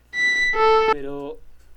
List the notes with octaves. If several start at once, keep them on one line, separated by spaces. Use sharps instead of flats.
B6
A4